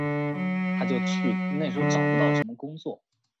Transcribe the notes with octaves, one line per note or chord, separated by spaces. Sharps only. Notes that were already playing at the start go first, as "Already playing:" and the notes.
Already playing: D3
F#3
D3